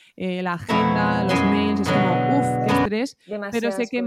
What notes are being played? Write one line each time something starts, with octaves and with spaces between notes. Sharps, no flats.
F2 B2 E4 C#5 E5 A#5
F#2 G#3 G#5 B5 C6
B2 D3 F#3 G#3
F#2 B3 D4 A#4